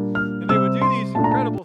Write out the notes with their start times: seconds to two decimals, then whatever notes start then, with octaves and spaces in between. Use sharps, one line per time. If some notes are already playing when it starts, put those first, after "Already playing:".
Already playing: A#2 G3 A#3 D4
0.15 F6
0.49 C3 G3 C4 E6
0.82 C6
1.15 A#2 A3 D4 A5
1.24 A#5
1.32 A5